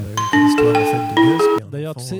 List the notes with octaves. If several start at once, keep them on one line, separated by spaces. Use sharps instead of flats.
C6
D4
A4
G5
E4
G#4